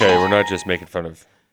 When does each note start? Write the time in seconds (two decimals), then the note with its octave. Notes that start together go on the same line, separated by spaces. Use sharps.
0.01 B5
0.05 A#5
0.09 G#5